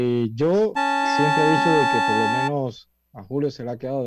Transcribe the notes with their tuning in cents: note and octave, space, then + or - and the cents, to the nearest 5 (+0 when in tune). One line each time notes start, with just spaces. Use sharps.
C#4 +0 A5 +0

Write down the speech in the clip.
yo siempre he dicho de que por lo menos a Julio se le ha quedado